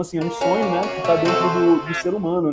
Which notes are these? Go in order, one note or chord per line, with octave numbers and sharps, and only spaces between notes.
A#3
C#4 F#4
A#3
C#4 F#4
A3
C4 F#4 A4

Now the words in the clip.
assim, é um sonho, né? Que está dentro do, do ser humano,